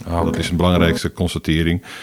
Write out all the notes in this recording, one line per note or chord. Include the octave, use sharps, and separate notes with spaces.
B2 G#3 B3
B2 G#3 B3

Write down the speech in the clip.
Okay. Dat is een belangrijkste constatering.